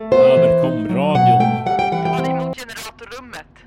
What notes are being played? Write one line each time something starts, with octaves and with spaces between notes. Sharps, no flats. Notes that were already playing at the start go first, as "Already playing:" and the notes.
Already playing: A3
B3 C5
E3
D#4
F#3
B2 F#5
A3 G5
G3 F#5
G5
E3 F#5
G5
C4